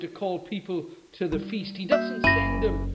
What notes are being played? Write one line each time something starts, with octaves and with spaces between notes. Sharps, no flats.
G3
A#3 F#4 E5 G6
F#1 E3 C#4 A#6 D#7